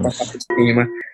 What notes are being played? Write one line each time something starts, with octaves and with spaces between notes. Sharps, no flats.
F4